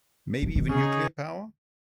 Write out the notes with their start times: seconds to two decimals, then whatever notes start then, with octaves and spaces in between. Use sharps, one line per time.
0.42 F3
0.55 D#3
0.69 C#3 D#4 G#4 C#5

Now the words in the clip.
maybe even nuclear power.